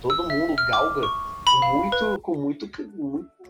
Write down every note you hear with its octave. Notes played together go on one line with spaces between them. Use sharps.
E6
E5
F6
D6
C#6
B5
F5
B4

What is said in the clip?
Todo mundo galga com muito, com muito, muito,